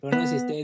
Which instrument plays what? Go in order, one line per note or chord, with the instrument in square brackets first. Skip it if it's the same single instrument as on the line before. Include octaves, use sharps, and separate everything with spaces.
[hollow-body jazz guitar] B3